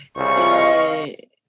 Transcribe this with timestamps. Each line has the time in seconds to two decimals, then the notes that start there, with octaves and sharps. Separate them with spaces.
0.17 C2 C#3 C5 C#6
0.50 D#5 F5